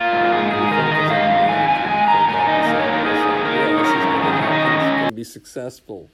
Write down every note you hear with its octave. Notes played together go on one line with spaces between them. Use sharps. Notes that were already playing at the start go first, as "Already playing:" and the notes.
Already playing: A#3 F4
G#2
G#2 G#4
G#2 G#4
D#3 A#4
D#3 D#5
G#3 F5
F2
D#3 G#5
F2 G#5
G#3 G#5
D#3 A#5
A#2 G#5
D#4 D#5
A#3 A#4
C#5
D#4
A#4
D#4 G#4
A#3
D#4 A#4
D#4
C#5
C#4 A#4
F2
D#3 G#4
G#4
D#3 C#5
D#5
C#4
C#4